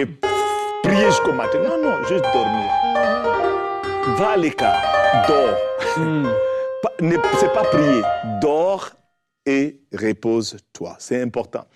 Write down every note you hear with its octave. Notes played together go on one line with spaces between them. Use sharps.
G#4
D5
C5
A#4
C5
A#4
C5
G5
G#5
G5
G5
G#5
G5
D5
D#5
A#4
G4
F4
G4
G4
G4
G5
F5
G5
D#5
D5
G5
F5
D#5
D#5
C5
A#4
C5
A#4
G#4
C5
C5
D#5
D5
D#5
F5